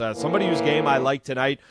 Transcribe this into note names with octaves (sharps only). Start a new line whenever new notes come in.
A2 E3 A#3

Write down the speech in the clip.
Uh, somebody whose game I like tonight.